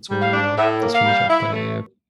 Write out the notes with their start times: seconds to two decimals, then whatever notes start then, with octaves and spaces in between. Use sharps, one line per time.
0.10 G3
0.21 F5
0.33 D4
0.57 A2 E5
0.82 A#3
0.94 F5
1.06 G3
1.30 E4
1.53 A3